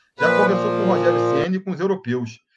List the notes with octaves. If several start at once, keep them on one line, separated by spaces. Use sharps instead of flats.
A#2 F3 B4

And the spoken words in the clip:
Já conversou com o Rogério Ceni e com os europeus.